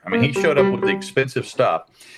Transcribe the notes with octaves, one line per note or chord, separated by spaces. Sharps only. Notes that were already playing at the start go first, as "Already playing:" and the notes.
A#3
G3
G3
G3